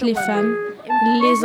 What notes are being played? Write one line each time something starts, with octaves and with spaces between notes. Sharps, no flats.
F#5
G#4
A5
C#6